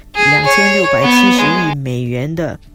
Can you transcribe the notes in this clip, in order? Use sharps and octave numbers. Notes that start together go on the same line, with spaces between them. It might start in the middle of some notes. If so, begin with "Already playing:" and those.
G#4
C#5
B3
G#3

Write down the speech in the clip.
两千六百七十亿美元的